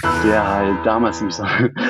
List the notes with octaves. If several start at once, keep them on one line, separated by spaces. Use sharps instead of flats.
E2 A4 B5 E6 F#6